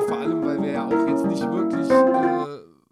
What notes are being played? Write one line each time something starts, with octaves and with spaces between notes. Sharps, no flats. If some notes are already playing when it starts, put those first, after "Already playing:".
Already playing: G#4
A#3
E4
C#4
G3
A#3
E4 A#4
C#4
G3
A#3
E4
C#4
C4 C5
F4
G5
F4